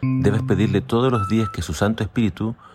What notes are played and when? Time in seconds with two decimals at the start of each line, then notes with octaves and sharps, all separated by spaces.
0.03 C3
1.14 E6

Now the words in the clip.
debes pedirle todos los días que su Santo Espíritu